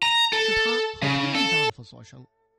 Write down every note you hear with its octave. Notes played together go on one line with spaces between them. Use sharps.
A#5
A4
C#3
A4